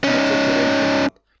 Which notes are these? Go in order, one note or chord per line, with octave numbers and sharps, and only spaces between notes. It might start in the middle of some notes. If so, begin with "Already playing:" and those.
C#4 D#4